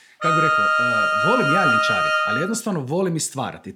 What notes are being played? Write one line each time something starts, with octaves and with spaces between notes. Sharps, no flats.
D#5 D#6 F6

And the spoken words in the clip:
kako bi rekao, uh, volim ja ljenčarit, ali jednostavno volim i stvarati.